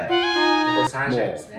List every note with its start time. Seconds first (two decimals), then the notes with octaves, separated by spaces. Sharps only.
0.09 F4 F#5
0.23 G#5
0.38 D#4
0.66 A#5